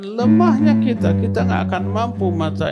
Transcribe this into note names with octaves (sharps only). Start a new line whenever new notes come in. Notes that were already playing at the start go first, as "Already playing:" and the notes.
A2
A2
G2
F#2
G2
G2